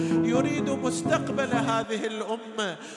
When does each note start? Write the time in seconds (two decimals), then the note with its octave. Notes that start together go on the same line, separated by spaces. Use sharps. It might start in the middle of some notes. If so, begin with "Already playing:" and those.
Already playing: E3
0.11 E3
0.34 C#3
0.58 G#3
0.82 E3
1.05 C#3
1.30 G#3
1.53 C#3